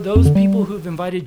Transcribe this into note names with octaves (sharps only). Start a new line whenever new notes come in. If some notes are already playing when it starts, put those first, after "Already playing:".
F2
D3
G3